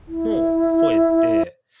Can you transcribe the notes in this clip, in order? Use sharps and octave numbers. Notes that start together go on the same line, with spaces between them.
E4